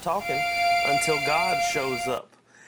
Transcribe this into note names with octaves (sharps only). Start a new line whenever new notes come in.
F5 D7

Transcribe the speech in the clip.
talking until God shows up.